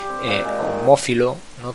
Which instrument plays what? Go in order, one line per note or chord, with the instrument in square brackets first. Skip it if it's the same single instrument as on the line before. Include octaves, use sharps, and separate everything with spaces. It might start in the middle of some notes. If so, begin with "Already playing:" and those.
Already playing: [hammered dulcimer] G3 G4
C4
A#2
G#3
D#3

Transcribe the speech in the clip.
eh, homófilo, ¿no?